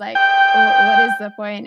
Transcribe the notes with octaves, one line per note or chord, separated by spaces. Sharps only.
G5